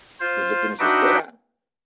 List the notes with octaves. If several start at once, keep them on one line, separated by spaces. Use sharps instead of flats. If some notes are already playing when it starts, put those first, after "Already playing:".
F4 C5
D4 D#4 F#4 B4 E5 G5